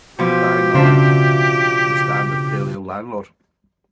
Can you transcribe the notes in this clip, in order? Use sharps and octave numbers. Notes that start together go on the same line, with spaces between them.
B2 F3 G4
C#3 D4 F4 E5